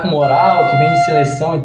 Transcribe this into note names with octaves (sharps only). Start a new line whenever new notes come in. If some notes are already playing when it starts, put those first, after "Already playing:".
F5